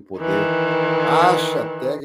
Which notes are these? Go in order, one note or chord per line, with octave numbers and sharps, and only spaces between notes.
D#3 E3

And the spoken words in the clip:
poder, acha até que